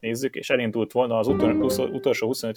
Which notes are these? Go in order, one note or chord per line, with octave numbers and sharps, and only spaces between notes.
G4
D#4
D#4
C5
G4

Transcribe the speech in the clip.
nézzük, és elindult volna az utolsó 25